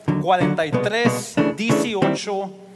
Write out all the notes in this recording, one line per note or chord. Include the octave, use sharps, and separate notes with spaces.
D#2 D3 F#3
D#2 D3 F#3
C2 B2 G#3 B3
C2 B2 G#3 B3
C#3 E3 A3 D4
C#3 E3 A3 D4
D#3 G3 C4 E4